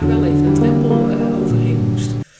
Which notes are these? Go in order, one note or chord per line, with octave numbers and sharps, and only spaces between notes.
E2 D3 F#3
D3
E3 G3
A#3
E3 G3 A#3
A#3
D3 F#3
A#2
G2